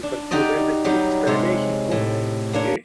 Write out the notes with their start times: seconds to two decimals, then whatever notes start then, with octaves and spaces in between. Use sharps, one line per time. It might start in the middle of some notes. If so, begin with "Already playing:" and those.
0.03 D4
0.31 D#4 F#4 G4 D5 D#5
0.84 F#3 G3 D#4 G4
1.27 C3 G#3 C#5
1.91 A2
2.53 A#3 D4 C#5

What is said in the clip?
el Partido Verde Ecologista de México, eh,